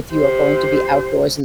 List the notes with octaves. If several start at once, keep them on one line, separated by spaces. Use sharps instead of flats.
G4 C5